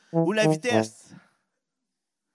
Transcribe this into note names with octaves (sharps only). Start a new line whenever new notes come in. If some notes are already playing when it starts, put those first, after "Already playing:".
E3
D#3
A2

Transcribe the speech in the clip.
ou la vitesse.